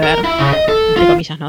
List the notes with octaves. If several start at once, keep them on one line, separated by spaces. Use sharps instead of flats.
A#4
E4
C#3
D#5
A4
F4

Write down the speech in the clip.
ver, entre comillas, ¿no?